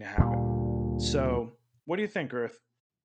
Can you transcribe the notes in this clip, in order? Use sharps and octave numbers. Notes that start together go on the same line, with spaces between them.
D2 A#2 G3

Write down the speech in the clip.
to happen. So, what do you think, Earth?